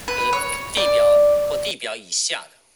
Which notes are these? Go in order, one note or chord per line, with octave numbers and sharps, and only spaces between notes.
B4
C#5
D5